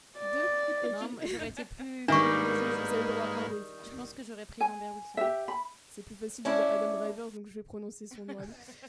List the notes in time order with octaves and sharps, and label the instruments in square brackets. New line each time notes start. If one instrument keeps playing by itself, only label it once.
[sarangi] D5
[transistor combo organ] G#2 A#3 B4 [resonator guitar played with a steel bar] D#3 G3 [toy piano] D4 C#6
[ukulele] G#5
G4 E5
B5
[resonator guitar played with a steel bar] C#4 D4 E4